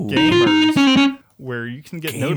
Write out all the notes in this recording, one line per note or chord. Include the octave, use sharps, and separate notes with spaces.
D#4
F4
D#4
C#4
C4
C#4